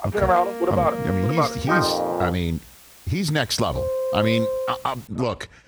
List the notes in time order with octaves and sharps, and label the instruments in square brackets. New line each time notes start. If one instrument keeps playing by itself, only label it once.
[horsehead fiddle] A#3
[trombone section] F2 A#2 [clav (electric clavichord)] F3 D#4 G4
[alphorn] C5